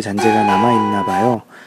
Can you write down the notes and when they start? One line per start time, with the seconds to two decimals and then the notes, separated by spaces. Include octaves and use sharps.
0.19 F#4 G5 G#5
0.48 A#4 B5
0.74 F#4
1.07 G5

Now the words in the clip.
잔재가 남아 있나 봐요.